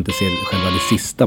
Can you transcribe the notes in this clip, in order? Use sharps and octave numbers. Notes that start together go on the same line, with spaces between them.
C5
F4 C#5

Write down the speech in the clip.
inte ser själva det sista